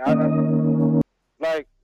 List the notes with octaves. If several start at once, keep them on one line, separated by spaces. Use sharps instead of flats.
D#3 A#3 C#4 D#5